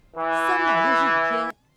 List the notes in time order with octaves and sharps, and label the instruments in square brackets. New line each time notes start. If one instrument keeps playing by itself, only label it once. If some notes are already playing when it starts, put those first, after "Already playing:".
[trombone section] E3